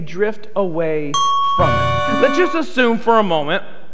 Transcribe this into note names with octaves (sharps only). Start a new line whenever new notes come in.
C#6
F2 B2 D3 D5 F#5
C#4